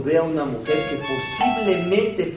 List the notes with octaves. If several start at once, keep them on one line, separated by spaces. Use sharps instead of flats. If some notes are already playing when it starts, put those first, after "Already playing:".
C#5 F5
A5 C#6
E5 F#5 G5 A5